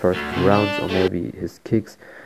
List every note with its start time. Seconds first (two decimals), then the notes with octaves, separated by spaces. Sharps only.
0.14 D2
0.32 F#2 C3
0.53 D4
0.90 A3 G4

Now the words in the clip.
first two rounds, or maybe his kicks,